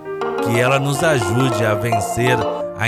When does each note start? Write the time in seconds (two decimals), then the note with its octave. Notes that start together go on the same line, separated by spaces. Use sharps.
0.21 A#3
0.38 C#4
0.54 E5
0.67 F#5
0.99 F#4
1.22 F4
1.40 E4
1.52 D#5
1.92 F5
2.27 A4
2.41 D5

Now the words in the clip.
que ela nos ajude a vencer a